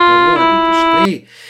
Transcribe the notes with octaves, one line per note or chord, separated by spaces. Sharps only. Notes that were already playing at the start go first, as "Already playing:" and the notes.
Already playing: F4
E4